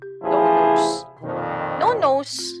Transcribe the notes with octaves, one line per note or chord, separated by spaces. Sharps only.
A1 E2 F3 E4 G#4
F2 A#2 D#3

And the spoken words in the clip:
No nose. No nose,